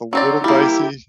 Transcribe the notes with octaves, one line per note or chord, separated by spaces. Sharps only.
F#3 C4 C#4 D5
G3 A#3 E4 G4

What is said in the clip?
a little dicey.